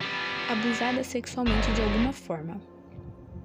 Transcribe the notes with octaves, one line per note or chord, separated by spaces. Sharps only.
G3 B3
G1 G#2 F#3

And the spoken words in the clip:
abusada sexualmente de alguma forma.